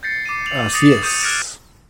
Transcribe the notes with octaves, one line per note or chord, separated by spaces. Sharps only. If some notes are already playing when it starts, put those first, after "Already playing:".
G6 A6 A#6 C7 C#7
D6 C7 D#7
C#7 F7 F#7
D#6 A6 A#6 C7 C#7 F7
C#6 D#6 G6 D#7
F6 F#6 G#6 A#6 D7 E7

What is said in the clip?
Así es.